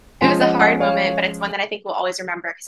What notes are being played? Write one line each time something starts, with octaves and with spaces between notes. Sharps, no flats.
F3 G#3 C#4 G#5 C6
D#5 F#5
D#5 F#5
C#5 F5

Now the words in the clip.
it was a hard moment, but it's one that I think we'll always remember because